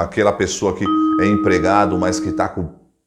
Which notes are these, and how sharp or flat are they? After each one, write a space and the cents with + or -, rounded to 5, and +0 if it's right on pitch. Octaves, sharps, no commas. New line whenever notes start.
D#4 +15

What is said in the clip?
Aquela pessoa que é empregado, mas que está com